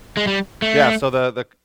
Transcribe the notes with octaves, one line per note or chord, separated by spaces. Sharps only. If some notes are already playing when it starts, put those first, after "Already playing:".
G#3
G3
A3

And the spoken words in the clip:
Yeah, so the, the